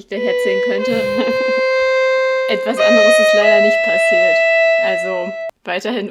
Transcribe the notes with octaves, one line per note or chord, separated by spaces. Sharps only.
B4
C5
D#5
E5